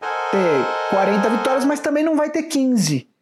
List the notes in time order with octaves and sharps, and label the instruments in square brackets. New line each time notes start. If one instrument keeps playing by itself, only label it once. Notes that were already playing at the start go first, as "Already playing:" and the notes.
[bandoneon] A4 A#4 C5 D#5 F#5 G#5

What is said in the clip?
ter 40 vitórias, mas também não vai ter 15.